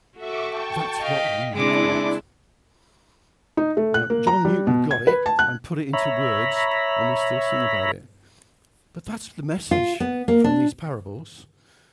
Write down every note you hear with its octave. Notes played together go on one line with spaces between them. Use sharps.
F#4 A4 E5 C#6 D6
G5 A5 C#6
D#5 F5 G5 B6
C#3 G#3 C4 D4 E4 D5 D6
D#4
A3
F#6
A#3
A#5
G3
B2
G#6
B4
A5
F#6
C#5 E5 A#5 B5
F4
B3
A#3
D4